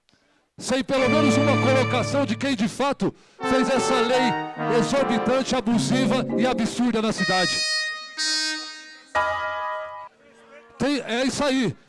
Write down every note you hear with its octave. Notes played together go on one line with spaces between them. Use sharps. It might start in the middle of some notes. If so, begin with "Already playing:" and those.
A2 D3 D5
C4 F#4 A4
G1 A#2 F#3 G4 A4
D#3 F#5 A#5
D#3 A#3 B3
D2 G#2 D3 F3 G3 C4
C#3 F#3 G3 A#3 C4
A3 F#4 B4 C5 D5
A#3 D4 E4 G4 C5 D#5
D#5
D#4
D#5 G#5 B5 D6 F6 A#6